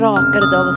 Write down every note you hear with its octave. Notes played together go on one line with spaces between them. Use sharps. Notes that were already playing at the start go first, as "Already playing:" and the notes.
Already playing: C#3
F1 F6
C#3 D#6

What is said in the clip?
rakade dem och